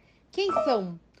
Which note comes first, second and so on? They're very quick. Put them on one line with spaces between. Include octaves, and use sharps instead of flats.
E6 D6 D#5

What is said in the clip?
Quem são?